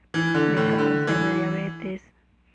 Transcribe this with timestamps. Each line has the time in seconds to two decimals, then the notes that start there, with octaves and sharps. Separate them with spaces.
0.14 E3
0.34 D3
0.57 A2
0.78 D3
1.07 E3